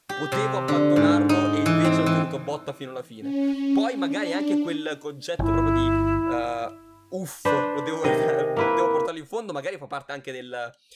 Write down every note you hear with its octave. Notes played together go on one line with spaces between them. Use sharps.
G4
C3
D3
G#2
D#4
E3
C4
E3
C#4
D4
G1 E4
D4 B4 C5
C3 D#3 G#4 D#5
A#3 E4 B4